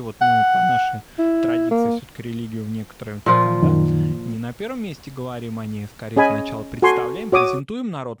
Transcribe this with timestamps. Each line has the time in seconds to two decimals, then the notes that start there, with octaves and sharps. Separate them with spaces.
0.21 F#5
1.19 E4
1.71 A#3
3.26 A#2 F3 F4
3.62 F#2 D#3
6.16 C#4 G#4 D#5 G#5 B5
6.82 F#4 A4 G#5 C6 C#6
7.32 F#4 C#5 D6 D#6